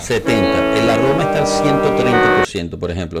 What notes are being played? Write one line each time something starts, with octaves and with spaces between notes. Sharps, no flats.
E3 A3 C#4
G2 D#3 G3
D#3 F#3 B3 D4 F#4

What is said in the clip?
70. En la Roma está al 130%, por ejemplo.